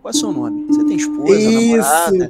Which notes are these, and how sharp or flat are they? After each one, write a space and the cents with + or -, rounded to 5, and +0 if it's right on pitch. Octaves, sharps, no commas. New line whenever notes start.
D4 +45
D4 +35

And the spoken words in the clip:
Qual é o seu nome? Você tem esposa, Isso, namorada?